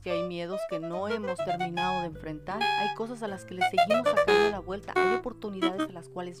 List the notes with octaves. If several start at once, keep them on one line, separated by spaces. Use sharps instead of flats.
D5
D#5
E5
D5
E5
D#5
A#4
B4
C5
E5
F5
F#5
G#5
G#5
F#5
F5
D#5
E5
D5
D5
G#4
F#4
E4
D#4